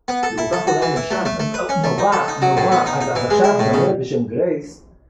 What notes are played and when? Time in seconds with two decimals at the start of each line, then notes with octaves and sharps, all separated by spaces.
0.08 B3
0.23 A4
0.38 E4
0.53 A4
0.67 F#4
0.82 E3
0.96 E4
1.11 A3
1.25 A3
1.40 A3
1.54 B4
1.69 C#4
1.84 A3
1.98 D#4
2.12 A4
2.28 D#4
2.42 F#3
2.57 A2
2.72 B3
2.86 D#4
3.01 D#4
3.15 E3
3.30 G#3
3.44 E4
3.60 A2
3.73 C#3